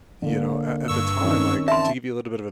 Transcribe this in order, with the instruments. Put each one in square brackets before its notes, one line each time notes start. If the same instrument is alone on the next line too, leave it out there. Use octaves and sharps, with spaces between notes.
[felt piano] D3 A#3
[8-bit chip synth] G2 C#6 E6
[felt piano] D#3 C4 C#4
[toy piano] E5 C6 [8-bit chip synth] A5